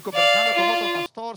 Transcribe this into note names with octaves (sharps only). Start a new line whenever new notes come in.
D5 F5
F4